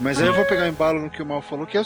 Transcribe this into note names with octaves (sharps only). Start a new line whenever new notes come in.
C#4
A#3
C#5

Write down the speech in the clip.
Mas aí eu vou pegar o embalo no que o Mal falou, que é o